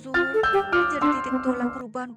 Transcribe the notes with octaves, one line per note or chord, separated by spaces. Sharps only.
F4 F6 A6
A4
E6 G6
G4
F4 D6 F6
D4 C6 E6
C4
C4
B3